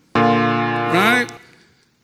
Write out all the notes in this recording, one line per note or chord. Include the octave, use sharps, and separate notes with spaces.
A#2 D3 F4